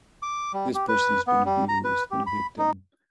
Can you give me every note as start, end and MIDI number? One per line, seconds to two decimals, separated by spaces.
0.23 0.52 86
0.54 0.68 55
0.75 0.86 67
0.88 1.21 71
1.27 1.43 59
1.45 1.65 55
1.69 1.78 82
1.84 2.03 71
2.11 2.23 67
2.27 2.47 83
2.58 2.71 63